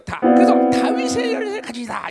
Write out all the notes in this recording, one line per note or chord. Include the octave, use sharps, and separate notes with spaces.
B3 C4 E4 F#4 D5 F5